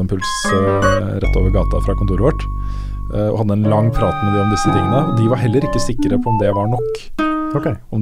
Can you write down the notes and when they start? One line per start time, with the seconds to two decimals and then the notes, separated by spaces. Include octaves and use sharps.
0.22 C6 G#6
0.45 G#3 C5 D5 D#5
0.67 G3
0.82 F#1 C5 C#5 D#5 F#6
1.23 G1 C#6
3.64 D3 C#5 D#5
3.95 G5 D#6
4.65 C#3 E3 F#3 C#4 G#5
5.61 D5 C6
5.98 D4
6.11 B3
6.26 A5
6.41 C5
6.53 B5
6.64 F#5
6.79 A4
7.19 D#4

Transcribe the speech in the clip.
Impuls rett over gata fra kontoret vårt og hadde en lang prat med de om disse tingene. Og de var heller ikke sikre på om det var nok Okay. om